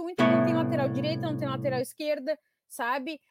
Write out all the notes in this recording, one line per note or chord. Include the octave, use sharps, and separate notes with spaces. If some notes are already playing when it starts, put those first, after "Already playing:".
C2 A2 B3 E4 C#5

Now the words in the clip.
O Inter não tem lateral direita, não tem lateral esquerda, sabe?